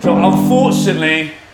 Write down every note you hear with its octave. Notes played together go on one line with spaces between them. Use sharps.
D#3 G3 B3 D4